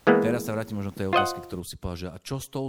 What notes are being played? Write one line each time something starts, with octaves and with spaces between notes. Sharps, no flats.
E3 G#3 A#3 B3
F4 C5 D#5 F#5